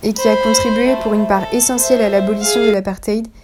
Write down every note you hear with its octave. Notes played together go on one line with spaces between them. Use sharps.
C5 B5
A3
A4
C5 E5
G#4 F5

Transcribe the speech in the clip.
et qui a contribué pour une part essentielle à l'abolition de l'apartheid,